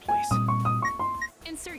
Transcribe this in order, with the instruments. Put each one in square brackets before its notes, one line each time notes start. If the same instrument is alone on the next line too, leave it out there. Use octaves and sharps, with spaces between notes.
[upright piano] G#5
[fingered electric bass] A#2 G3 C4 [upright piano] D#6
[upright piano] C#6
D#6
C#6
C6